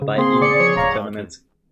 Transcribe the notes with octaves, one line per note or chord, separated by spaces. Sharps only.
C#3
A#3 C4 G#4 C6
C#3 D5 C#7
F3 C#5
D#1 F5 A#5